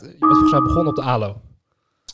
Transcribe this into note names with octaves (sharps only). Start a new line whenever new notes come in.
D#4 D6 D#6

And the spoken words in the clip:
Je bent volgens mij begonnen op de ALO.